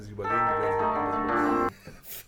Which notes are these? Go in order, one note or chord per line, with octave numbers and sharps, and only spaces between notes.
A4
D#3 G4
D#3
D#3
A3 D#4
D3
A3
A#2 D4
A3 C4